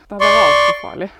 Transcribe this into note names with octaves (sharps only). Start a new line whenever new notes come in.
D5 C6 C#6